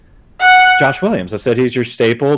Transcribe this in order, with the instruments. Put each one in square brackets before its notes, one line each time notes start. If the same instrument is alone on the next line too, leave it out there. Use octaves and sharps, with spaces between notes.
[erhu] F#5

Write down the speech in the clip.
Josh Williams. I said he's your staple.